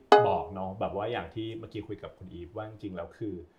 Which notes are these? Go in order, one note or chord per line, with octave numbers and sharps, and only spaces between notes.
G#4 D#5 F#5